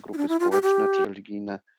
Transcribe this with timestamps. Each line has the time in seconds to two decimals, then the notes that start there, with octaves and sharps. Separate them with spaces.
0.13 E4
0.18 D4
0.29 E4
0.40 F4
0.51 G4
0.63 G4